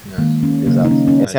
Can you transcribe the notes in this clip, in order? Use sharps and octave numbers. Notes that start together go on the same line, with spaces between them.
D#3 G#3 A#3
C#4
C#3 F#3 A#3
D#4
C#4
C#4